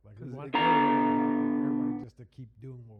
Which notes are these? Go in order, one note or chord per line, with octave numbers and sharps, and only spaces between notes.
D3 B3 A#5